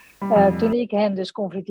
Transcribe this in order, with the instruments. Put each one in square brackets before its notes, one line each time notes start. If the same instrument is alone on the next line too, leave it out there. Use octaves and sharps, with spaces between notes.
[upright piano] G3
F2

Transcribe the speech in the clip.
Uh, toen ik hen dus